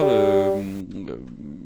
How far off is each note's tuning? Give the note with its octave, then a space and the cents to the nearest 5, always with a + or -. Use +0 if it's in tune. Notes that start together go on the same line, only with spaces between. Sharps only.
G3 -15